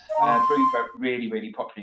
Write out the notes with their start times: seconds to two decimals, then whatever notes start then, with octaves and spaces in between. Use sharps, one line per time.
0.10 D#5
0.16 A#5
0.22 C#6
0.29 C6